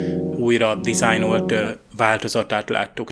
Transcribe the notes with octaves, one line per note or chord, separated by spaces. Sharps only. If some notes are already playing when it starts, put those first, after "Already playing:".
Already playing: F2 D#3 F#3
F2 D#3 F#3
G#3 C4
A#3